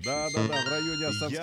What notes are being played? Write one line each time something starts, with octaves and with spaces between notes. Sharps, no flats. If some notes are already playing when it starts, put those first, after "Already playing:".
C7
A2
A#5 G6
F6